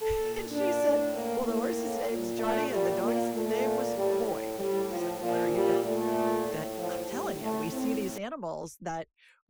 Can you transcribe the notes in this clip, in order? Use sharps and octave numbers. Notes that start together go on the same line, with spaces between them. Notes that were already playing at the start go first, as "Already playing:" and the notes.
Already playing: A4
A#2
D4
A2
A#3
A2 A#3
A#2
A3
A#2 G3
A#3
A#2 A3
A2 G3
A2 G3
F3
A#2 F3
G3
A#2 A3
A2
F3
A2 G3
A3
A2 C4